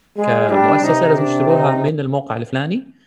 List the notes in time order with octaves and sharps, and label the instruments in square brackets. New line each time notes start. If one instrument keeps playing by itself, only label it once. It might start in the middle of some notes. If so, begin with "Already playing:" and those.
[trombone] G#3 [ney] G#4
[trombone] G3 [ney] D4
[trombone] C3 [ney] D#4
[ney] D4
D#4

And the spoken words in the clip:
كمؤسسة لازم تشتروها من الموقع الفلاني